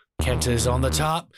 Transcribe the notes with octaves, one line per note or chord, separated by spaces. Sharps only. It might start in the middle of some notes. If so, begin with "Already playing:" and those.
D#2